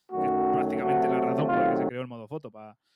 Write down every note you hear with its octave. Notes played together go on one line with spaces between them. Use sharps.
F#2 D#3 F#3 A3 F#4
C3 F#3 A3 F#4
C3 D#3 F#3 A3 F4